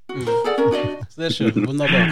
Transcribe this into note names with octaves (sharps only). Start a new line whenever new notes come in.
F#4
A#4 C5
G#4 A4 D5 F#5
C#4 A#4
D4 F#4 D5 D#5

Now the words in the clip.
Hm. Sehr schön, wunderbar.